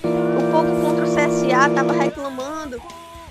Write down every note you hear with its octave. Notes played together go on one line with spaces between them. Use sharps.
E3 A#3 F4 D5